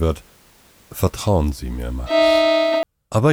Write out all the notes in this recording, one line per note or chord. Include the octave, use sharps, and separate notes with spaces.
D#4 E5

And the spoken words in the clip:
wird. Vertrauen Sie mir, Max. Aber